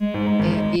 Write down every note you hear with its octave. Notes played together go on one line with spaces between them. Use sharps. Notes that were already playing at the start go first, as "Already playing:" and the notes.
Already playing: G#3
G#2
G#1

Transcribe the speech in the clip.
É,